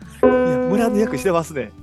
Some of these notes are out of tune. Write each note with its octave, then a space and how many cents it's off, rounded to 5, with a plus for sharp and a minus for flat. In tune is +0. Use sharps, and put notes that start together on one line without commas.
B3 +35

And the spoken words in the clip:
ん。いや、村の役してますね。